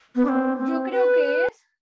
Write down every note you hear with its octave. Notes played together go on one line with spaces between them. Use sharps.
B3
D4
C4
C4
B4
B4